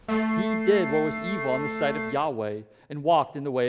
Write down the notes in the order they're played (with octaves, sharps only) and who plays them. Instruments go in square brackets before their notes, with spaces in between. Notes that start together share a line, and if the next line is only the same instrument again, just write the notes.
[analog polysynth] A3 C7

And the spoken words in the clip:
He did what was evil in the sight of Yahweh and walked in the way